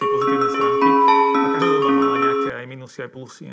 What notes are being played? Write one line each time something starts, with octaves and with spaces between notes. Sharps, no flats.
G#4 C#6
E6
C#4
E6
G#4
C#6
C#4 B5
G#4 A5
C#4 E6
G#4 D#6
C#6
C#4
E6
G#4
E6